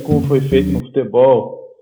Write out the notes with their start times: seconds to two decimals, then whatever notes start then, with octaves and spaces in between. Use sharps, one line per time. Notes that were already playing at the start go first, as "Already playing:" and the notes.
0.10 F#2 D#3 A#3 C#4
0.24 C#3
0.51 D#2 F#3 C#4 D4